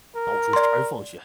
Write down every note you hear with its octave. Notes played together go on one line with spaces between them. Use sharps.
A#4
D5 C6